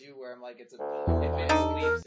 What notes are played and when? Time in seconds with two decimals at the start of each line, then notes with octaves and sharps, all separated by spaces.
0.79 D2
1.07 E2
1.49 D4 D#4 A4
1.81 A#4